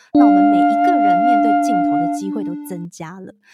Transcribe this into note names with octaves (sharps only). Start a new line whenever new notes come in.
D4 F5